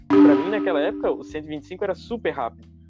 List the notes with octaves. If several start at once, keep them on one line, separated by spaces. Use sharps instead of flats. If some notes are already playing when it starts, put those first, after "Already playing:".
D4 G4